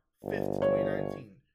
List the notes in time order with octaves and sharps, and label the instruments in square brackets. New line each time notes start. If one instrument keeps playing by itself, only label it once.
[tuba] G1
[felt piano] C#5